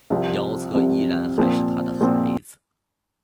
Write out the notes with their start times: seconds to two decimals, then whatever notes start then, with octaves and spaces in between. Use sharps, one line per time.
0.10 C2 C3 F3
0.74 C2 C3 F3
1.38 A#2 F3 C4
2.01 A#2 F3 C4